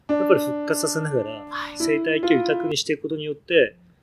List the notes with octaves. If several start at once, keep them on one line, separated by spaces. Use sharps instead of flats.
D4
E4
F4